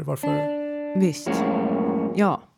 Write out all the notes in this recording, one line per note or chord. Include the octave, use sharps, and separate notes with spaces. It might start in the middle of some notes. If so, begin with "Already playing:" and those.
D4
F#2 A2 F3 G#3 A#3 C#4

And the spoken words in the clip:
Varför? Visst. Ja,